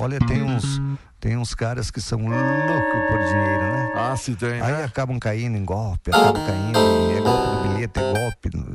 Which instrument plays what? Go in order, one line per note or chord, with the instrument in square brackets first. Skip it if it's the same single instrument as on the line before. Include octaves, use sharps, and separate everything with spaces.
[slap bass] A#2
A3
C3
C#3
[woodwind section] D4 D#4 C#5 A5 A#5
[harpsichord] F#3 G#3 A#3 A4 F5 D#6
D#3
G3 A3 D#4 C5
C2 B2 B3
C3
G5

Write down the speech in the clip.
olha, tem uns tem uns caras que são loucos por dinheiro, né? Ah, se tem, Aí né? acabam caindo em golpe, acabam caindo em é golpe do bilhete, é golpe,